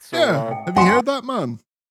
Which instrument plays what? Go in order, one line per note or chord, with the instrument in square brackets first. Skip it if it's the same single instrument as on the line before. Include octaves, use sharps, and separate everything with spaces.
[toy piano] G5
[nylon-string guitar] F#5 [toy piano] G#5 C6